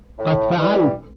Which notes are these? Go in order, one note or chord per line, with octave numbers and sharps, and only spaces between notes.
A2
E3 G3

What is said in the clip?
قد فعلت.